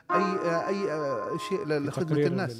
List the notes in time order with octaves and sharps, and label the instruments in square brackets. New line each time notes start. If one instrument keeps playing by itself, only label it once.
[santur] G#3 D#4 F4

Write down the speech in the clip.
أي أي شيء لخدمة تقرير الناس.